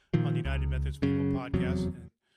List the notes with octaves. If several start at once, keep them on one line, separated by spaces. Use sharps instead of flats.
A#2 D#3 F3
C#2
F#2 C#3
F1 E2 C3 F#3